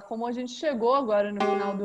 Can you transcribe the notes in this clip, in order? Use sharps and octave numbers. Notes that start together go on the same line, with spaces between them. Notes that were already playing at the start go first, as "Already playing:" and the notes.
G#3 G4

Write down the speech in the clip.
como a gente chegou agora no final do